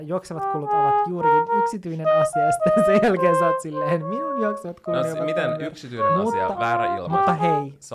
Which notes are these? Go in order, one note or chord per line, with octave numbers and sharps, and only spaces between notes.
G4
G#4
A#4
A#4
D#5
F5
D#5
C5
C5
C#5
D#5
D#5
C#5
A#4
F4
G4
G#4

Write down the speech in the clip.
juoksevat kulut ovat juurikin yksityinen asia, ja sitten sen jälkeen sä oot silleen, minun juoksevat kulut no, ovat miten tämän yksityinen mutta, asia, väärä ilmaisu. Mutta hei. Se